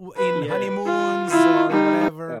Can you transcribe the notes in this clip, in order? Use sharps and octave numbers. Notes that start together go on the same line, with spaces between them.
B4
B4
F4
E4 F4
G3 D#4